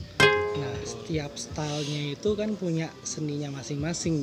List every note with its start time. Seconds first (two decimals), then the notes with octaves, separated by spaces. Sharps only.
0.20 G#4 C5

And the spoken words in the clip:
Ya. nah setiap stylenya itu kan punya seninya masing-masing.